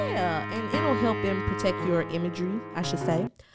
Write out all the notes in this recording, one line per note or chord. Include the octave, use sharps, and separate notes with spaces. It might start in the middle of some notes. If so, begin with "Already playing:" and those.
Already playing: G#2
G#2
E3
C#3
B2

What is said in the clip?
yeah, and it'll help them protect your imagery, I should say.